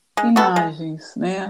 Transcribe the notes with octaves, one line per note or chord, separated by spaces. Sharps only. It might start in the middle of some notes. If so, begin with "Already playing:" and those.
G#3
B3 F#4 A4
G#3